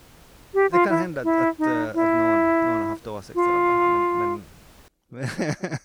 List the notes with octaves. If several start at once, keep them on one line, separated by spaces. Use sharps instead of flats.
G4
F4
E4
E4
D#4
E4
F4